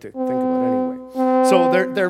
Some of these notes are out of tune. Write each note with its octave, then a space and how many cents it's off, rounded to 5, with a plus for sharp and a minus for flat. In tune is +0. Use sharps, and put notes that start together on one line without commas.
C4 -40
C4 -25